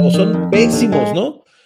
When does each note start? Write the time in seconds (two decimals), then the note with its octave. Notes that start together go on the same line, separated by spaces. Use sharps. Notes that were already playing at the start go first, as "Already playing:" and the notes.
Already playing: F3
0.14 D#3
0.33 F2
0.53 D#2
0.73 D3
0.92 G#3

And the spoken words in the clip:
o son pésimos, ¿no?